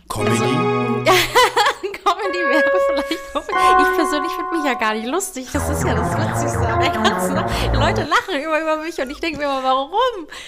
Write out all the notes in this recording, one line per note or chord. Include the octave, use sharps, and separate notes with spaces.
B2 G#4 C#6 D#6
C#5
F#4 C6
E2
C3
F3
A2
A#2
F2
F4
A3
F#3
A#2
A#1
A2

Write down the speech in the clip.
Comedy? Also, Comedy wäre vielleicht auch. Ich persönlich finde mich ja gar nicht lustig. Das ist ja das Witzigste an der ganzen Sache. Leute lachen immer über mich und ich denke mir immer, warum?